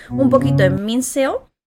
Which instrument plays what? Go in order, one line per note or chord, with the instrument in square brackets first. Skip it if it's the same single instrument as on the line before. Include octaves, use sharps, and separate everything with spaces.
[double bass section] G2 B2 B3
C#3 C#4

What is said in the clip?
un poquito en Minseo,